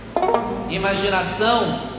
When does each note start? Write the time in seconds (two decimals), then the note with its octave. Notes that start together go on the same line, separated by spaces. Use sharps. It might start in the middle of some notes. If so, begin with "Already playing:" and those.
0.16 F4
0.22 F#4
0.28 A#4
0.34 A#3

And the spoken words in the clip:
Imaginação